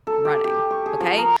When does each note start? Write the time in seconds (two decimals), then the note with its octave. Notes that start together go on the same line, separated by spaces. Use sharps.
0.07 A4
0.25 G4
0.44 G4
0.71 C#6
0.86 G#4
1.00 F3
1.17 A#4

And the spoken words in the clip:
running. Okay?